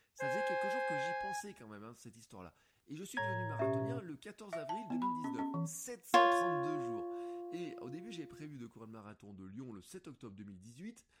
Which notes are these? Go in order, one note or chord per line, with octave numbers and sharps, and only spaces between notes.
C5 G#5
A2 C#5 A#5 G#6
B2 C#4 G4 E5
E5
A5
B3
B5
C#4
C#4
E3
F4 C#5